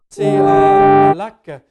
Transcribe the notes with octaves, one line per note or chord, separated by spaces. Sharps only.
D3 G#3 G4
D3 G#3